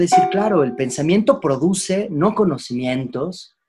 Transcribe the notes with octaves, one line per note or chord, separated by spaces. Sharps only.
F4 G4 F#5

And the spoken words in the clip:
decir, claro, el pensamiento produce no conocimientos,